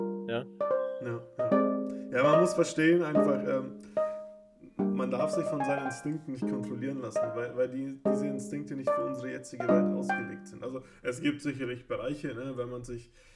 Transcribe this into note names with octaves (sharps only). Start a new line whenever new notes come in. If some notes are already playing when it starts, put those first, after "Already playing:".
Already playing: G3 D4 F4 A#4
D5
C5
D#5
G#3 C4 G4 D5
D5
D#5
G#3 D4 G4 D#5
D#5
G3 A#3 D4 G4
D#5
D5
D#5
G#5
G5
F5
G5
G#3 D#4 G4
D#5
F5
G#3 D4 G4 D#5
D5
F5
G3 D4 F4 D#5
G5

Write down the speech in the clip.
Ja. Ja, ja. Ja, man muss verstehen einfach, ähm, man darf sich von seinen Instinkten nicht kontrollieren lassen, weil, weil die, diese Instinkte nicht für unsere jetzige Welt ausgelegt sind. Also es gibt sicherlich Bereiche, ne, wenn man sich,